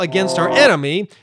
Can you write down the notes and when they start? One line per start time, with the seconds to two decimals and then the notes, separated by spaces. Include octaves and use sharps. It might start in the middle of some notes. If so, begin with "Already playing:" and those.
0.03 C3 F3
0.38 F4
0.47 D#4 F#4